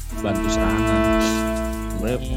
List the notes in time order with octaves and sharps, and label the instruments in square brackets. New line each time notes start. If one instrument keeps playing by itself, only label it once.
[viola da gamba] A3 E4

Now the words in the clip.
bantu serangan. Sebenarnya Hmm.